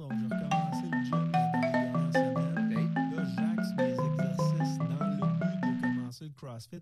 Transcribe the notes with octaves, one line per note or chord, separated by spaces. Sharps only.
A3
F#3
E3 G5
B3
B3
E3
E3 F#5
B3
E5
B3 D#5
E3
C4 C5
E3
A3
E3
C4
F#3
A3
F#3
B3 C5
D#3
F#3
D#3
C4
E3
G3
E3
F#3
B3
B3